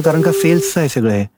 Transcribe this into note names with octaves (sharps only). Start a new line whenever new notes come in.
B4
A#4
G4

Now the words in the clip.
कारण का सेल्स आहे सगळं